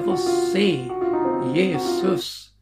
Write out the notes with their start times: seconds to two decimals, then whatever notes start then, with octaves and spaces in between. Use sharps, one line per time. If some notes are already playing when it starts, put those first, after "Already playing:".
Already playing: F4
0.10 F#4
0.26 F4
0.89 F#4
1.01 F4
1.13 D#4
1.25 C4
1.74 F#4
1.85 F4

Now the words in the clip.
få se Jesus